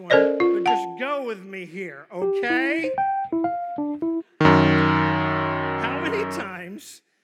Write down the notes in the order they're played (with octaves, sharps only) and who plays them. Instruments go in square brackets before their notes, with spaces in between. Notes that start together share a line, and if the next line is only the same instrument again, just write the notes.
[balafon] C#4 A4 A#4 C5 D5 D#5
F4
F#5 A5
[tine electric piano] G4
E4
C5
G5
E4
F5
D4
E4
[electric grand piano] F#2 D#3